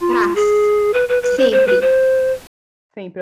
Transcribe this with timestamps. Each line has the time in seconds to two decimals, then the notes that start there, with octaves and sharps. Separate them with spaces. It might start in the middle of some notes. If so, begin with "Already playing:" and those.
Already playing: F4
0.35 G#4
0.93 B4
1.09 B4
1.23 B4
1.38 C5
1.52 C5
1.67 B4
1.81 C5